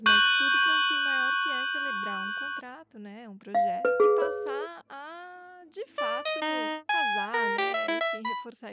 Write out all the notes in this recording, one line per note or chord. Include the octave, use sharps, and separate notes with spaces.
C#6 F#6 G6 F#7
F5
B4
G#4
C#5
D5
D#5
D#4
G#5
A#4
G4
E5
E4
E5
B5